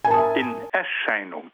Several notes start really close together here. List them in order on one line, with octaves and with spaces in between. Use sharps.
G#5 A#4 A5 D#6 E5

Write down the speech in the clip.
in Erscheinung